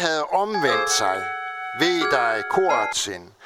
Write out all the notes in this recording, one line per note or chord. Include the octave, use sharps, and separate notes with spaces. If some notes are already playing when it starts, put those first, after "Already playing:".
G#5 G#6
G#4 A4 C5 F5 E6 G#6
F#5
F#4 G#4 F6 G#6
B4 D5 G#5 A5 F6 C7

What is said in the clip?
havde omvendt sig. Ved dig, Koratsin.